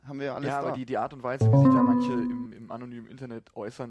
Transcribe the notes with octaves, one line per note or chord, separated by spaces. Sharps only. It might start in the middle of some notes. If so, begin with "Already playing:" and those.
A2
C#3
C4
B3